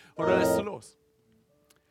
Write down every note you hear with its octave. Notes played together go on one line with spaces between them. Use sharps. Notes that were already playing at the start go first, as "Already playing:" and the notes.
F2 A2 A#4 D#5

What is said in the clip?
oder lässt du los?